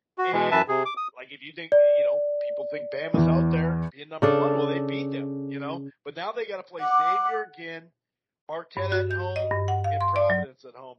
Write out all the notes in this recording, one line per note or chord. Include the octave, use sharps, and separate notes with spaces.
F#4
B2 E3 G#3
F#2 E3 B4 E5 A5
C3 G#4
D6
D#6
D5
E2 E3
C#3 D4 A4
F#5 D6
G2
F#4
G6
D#5
G2
F#5
F5
C6
D5
F#3